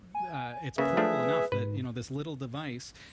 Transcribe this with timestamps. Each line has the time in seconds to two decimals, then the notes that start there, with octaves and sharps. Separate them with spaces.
0.15 G#5
0.78 C#3 A#3 G#4 B4 E5
0.97 F3 A3 D4
1.52 G#2 B4